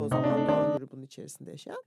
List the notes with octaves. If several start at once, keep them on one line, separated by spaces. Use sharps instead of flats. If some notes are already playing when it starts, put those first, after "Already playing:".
Already playing: A2
C3 D#4
D4
A3
D4
D#3 D4